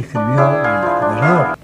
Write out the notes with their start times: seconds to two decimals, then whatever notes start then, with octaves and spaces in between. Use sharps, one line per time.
0.15 D4 D6
0.37 D4 E4 G#4 G5
0.64 G#4 F5 G#5 C6
0.83 F3 E4
1.02 D4
1.22 B3 E4 E5 F5